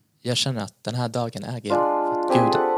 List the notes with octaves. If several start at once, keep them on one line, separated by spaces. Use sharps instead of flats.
G#3 D4 F4
C4 G4 G#4 B4
A4 F#5